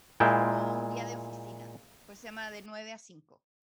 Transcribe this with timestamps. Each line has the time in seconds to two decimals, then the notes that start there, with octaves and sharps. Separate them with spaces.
0.20 A#2 G#3 E4 F4 G5